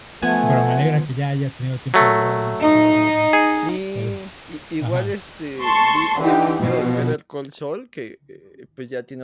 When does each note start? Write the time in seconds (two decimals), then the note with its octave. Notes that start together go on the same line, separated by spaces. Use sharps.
0.22 F3 A3 B3 F#5 G#5
1.94 F#3 A3
2.61 D#4
3.33 G#4
5.60 A5 C6 C#6
6.19 D3 E3 D#4 G4
6.60 B2 F3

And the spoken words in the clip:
Pero me alegra que ya hayas tenido tiempo de ver algunas cosillas más, Jim. Sí, igual este vi, el primero de Better Call Saul, que eh, pues ya tiene